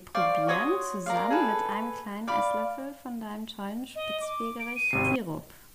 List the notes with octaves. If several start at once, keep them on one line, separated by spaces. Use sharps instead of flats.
C5 D5 F5 C#6
F#4 C#5 C6 D#6
A#4 D5 F5
G#4 A4 B4
D5 F5 B5
D#5
D6
D7
D#7
G#1 C3 C7